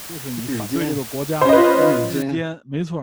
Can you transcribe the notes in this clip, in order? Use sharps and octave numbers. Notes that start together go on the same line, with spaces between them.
C#4 F4 B4 C5 D#5